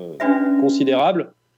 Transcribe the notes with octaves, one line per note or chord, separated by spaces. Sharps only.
C#4 D4 F#4 B4 D5 E5